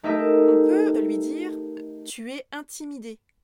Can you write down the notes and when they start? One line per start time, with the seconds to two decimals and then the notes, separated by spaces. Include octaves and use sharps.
0.03 A3 D#4 G4 A#4 D#5 E5